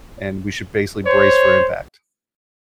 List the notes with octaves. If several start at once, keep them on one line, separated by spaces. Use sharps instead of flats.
C5 C#5